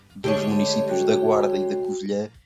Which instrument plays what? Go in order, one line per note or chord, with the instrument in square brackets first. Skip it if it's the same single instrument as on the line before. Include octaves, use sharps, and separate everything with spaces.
[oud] D3 G#3 A3 [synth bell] G4 C#5
[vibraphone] F#4 G5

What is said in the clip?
dos municípios da Guarda e da Covilhã